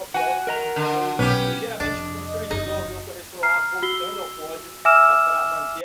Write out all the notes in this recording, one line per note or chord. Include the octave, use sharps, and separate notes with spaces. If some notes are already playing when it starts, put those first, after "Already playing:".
F#4 F#5 G#5
A#4 D#5 A#5
D3
B1 C#4 G4 B4
F2 C3 D4 D#5
F#1 F2 D#4
A#5 F6 C7
F#4 E6 C7 G7
E5 G#5 D6 E6 F6 E7